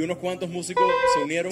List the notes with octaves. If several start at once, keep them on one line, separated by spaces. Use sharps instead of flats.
B4
C5
B4